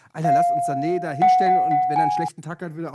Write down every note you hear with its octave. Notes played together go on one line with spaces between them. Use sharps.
F5
F#5
F#5
F#5
G#5